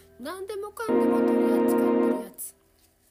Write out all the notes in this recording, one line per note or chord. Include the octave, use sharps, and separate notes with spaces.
A#3 C4 D#4 F4 A#4